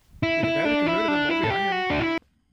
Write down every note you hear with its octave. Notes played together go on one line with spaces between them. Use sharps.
E4
E4
D4
E4
D4
E4
A4
G4
F#4
D4
E4